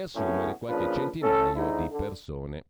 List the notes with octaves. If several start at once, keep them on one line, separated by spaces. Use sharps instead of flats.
F#2 A2 C#3 B3 C#4
A#2 C#3 F3 D4 B4
A2 C#4 A4
G#2 D3 D#4 E4
D3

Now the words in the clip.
assumere qualche centinaio di persone